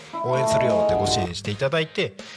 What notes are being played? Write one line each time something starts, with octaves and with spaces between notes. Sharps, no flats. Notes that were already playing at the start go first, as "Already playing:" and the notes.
E4
A3
D#5
G#3
F#5
G2
F4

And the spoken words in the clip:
応援するよってご支援していただいて、